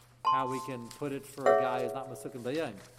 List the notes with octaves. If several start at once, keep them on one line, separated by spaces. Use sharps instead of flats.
A5 C6
G#4 C#5 E5 F#5 E6